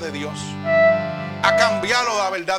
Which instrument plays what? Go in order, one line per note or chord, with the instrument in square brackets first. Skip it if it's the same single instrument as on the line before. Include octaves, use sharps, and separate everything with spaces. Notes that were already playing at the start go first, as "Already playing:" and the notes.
Already playing: [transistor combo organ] G2
D3
G2
[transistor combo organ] F3 [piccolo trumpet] E5
[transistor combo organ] D3
G2
[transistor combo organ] B3 [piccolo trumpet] E5
[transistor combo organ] B3
G4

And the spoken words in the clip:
de Dios. Ha cambiado la verdad